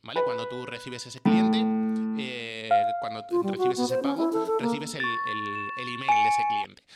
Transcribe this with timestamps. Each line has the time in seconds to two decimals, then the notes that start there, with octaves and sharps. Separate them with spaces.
0.16 B4
1.25 A2
2.71 F5
3.31 F4
3.43 G3
3.58 F#4
3.77 B3
3.90 C5
4.03 C#4
4.17 E4
4.33 A4
4.46 A4
4.61 A#3
5.00 C#6 A6
5.55 E7
6.09 G#5 C#7